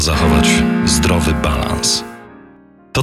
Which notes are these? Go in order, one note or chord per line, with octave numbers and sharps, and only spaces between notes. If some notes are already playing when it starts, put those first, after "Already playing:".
A#2 F3 G#3 A#3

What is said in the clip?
zachować zdrowy balans. To